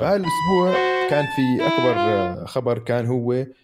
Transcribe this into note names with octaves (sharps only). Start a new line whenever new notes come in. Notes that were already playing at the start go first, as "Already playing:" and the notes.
B5
F#4 C5
A5
E4
F4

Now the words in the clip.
فهالأسبوع كان في أكبر آه، خبر كان هو